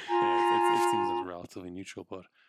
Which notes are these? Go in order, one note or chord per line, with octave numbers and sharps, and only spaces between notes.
F4 G#5 A#5